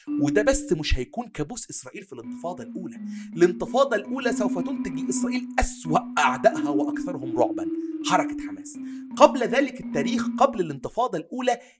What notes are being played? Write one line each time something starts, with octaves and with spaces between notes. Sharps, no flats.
D4
B3
A#3
G#3
A#3
B3
B3
C4
B3
C4
B3
C4
B3
C4
B3
C4
B3
C4
B3
C4
B3
B3
B3
D#4
D4
C4
E4
D#4
E4
D#4
D#4
D4
C#4
C4
A#3
B3
A#3
B3
A#3
B3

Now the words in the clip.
وده بس مش هيكون كابوس إسرائيل في الانتفاضة الأولى. الانتفاضة الأولى سوف تنتج لإسرائيل أسوأ أعدائها وأكثرهم رعبا حركة حماس. قبل ذلك التاريخ قبل الانتفاضة الأولى